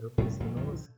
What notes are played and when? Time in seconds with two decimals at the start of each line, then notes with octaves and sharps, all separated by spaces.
0.18 G#2 C#3 G3 A3
0.40 F2 A2 D3 F#3
0.56 C#2 G2 D#3 F3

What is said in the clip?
Eu pensei, nossa,